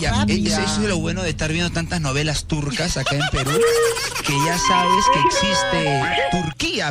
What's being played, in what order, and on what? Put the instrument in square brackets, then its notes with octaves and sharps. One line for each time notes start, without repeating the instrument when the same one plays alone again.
[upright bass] E1 G#2
[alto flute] A#4
[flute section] G4 B5
[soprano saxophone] C6
C#5
[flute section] F5 [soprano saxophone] G#5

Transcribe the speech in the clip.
ya. rápida. Eso, eso es lo bueno de estar viendo tantas novelas turcas acá en Perú, que ya sabes que existe Turquía,